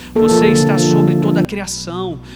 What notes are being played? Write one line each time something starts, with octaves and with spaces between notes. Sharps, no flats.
A#3 A4
F3
D3
F3
F3
D3
D3
F3